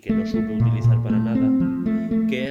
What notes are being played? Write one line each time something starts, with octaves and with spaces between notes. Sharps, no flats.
A3
A3
A#2
A#2
A3
C4
F3
A3
A3